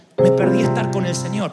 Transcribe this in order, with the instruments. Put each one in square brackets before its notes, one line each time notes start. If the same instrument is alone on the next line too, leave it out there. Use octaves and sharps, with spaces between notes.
[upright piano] C3 [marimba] G#4 C5
[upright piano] G3 C4 F4
C3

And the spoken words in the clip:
me perdí estar con el Señor.